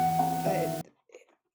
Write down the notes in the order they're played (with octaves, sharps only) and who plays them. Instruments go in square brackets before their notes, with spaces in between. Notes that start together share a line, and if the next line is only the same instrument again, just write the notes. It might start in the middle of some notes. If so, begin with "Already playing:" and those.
Already playing: [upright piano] E2 F#5
C4 F#5
D#3 E5